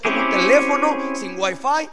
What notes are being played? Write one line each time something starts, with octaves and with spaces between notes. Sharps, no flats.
C4 C#4 E4 G4 G#4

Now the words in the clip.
como un teléfono sin wifi